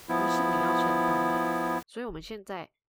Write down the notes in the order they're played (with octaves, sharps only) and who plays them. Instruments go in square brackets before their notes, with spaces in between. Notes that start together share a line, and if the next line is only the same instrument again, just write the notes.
[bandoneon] F3 B3 E4